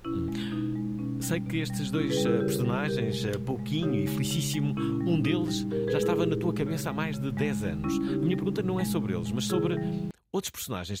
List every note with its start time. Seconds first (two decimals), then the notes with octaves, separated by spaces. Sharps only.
0.05 B2 C#4 E4
0.28 G#3
0.52 B2 D#4
0.75 G#3
0.99 B2 C#4
1.23 G3
1.46 B2
1.70 G3
1.93 C#3 C#4 E4
2.10 G#4 B4
2.17 G3
2.26 E4 G#4
2.40 C#3 G4 A#4
2.64 G3
2.88 B2 G4 A#4
3.12 G#3
3.35 B2
3.59 G#3
3.82 C#3 D#4 G4
4.07 G#3
4.30 C#3
4.54 G#3
4.77 A#2 C#4 E4
4.93 C#4
5.01 G3
5.09 D#4
5.24 A#2 D#4 G4
5.48 G3
5.71 A#2 G4 A#4
5.88 G#4 B4
5.96 G#3
6.03 E4 G#4
6.19 A#2 D#4 G4
6.43 G#3
6.66 C#3
6.90 G#3
7.14 C#3
7.37 G#3
7.61 C#3 D#4
7.84 G3 C#4 E4
8.08 C#3 D#4 G4
8.32 G3
8.55 A#2
8.79 G#3
9.02 A#2
9.26 G#3
9.50 C#3 E4 G#4
9.73 E3 G3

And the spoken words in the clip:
Hum. Sei que estes dois eh, personagens, eh, Pouquinho e Felicíssimo, um deles já estava na tua cabeça há mais de 10 anos. A minha pergunta não é sobre eles, mas sobre outros personagens.